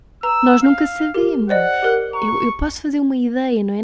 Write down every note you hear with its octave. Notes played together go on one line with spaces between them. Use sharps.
B4 A#5 E6
F5
G4 A#4 G7
C5 D5 D#5 F#5
G4 A#4 F#6
A#5 C#6